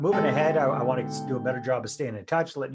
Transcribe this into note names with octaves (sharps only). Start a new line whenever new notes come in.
G#2 B2 D3 G#3 A4 G5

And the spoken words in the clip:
moving ahead, I, I want to do a better job of staying in touch, letting